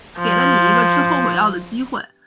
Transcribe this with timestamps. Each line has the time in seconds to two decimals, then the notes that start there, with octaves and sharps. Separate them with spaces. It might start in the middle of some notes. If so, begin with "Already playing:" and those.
0.19 F3